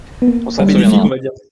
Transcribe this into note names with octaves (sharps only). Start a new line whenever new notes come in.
B3
A#3
G3
G#3
A3